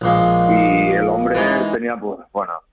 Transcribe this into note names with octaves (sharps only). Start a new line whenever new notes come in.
A#1 A#2 G#3
E3 G#3 D#4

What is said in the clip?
y el hombre tenía, pues, bueno,